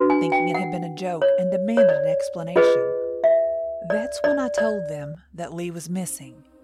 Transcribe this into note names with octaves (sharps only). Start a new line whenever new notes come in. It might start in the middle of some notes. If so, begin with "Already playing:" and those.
Already playing: D4 F#4 B4
G#5
G5
F#5
C#5
C#5
D5
F4 G#4 B4 D#5
E5
D5
D5
D5